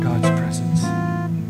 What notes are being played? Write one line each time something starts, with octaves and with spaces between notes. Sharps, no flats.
E3 C5 E5
G3 A#3 C#4 F4